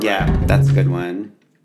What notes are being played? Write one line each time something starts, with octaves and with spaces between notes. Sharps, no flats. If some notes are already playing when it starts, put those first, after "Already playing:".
D#3
G3
E3
F2
C#3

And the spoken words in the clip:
yeah, that's a good one.